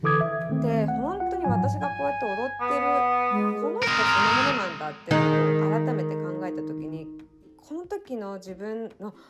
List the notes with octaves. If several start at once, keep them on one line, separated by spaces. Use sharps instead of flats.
D3 E3 A4 D6 D#6 G#6
E5
D#3 A3 C4
F#5
F4 F#5
G#2 F3 F#3 G#5
G#5
B3
F#5
G#3
A#4
G#3 A#4
D#3 G#3 D#4